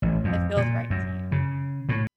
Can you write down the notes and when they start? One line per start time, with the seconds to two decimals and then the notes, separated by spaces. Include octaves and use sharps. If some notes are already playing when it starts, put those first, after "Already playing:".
0.02 A1
0.24 F2
0.57 A#2
0.90 F#2
1.32 C#3
1.89 A2